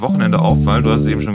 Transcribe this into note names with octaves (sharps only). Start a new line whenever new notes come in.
G3
F3
E3
D2 D3
D2